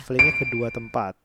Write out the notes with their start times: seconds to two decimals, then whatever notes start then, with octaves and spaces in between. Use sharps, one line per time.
0.19 D7